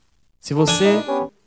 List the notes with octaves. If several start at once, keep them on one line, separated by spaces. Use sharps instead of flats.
A4
D4 G#5
A#2 D#4 E4
B3 C#4 G4 B4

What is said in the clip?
Se você